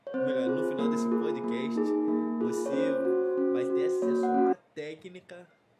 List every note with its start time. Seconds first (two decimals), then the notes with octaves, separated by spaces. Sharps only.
0.07 C#5
0.14 C4 C5
0.47 F4 G#4
0.79 A#3 A#4
1.11 F4 G#4
1.44 A#3
1.76 D#4 G#4
2.08 A#3
2.41 F4 G#4
2.66 C#5
2.73 C#4 C5
3.05 F#4
3.38 C#4
3.70 F#4
4.02 A#3 C#5
4.23 F#5
4.34 C#4 F#4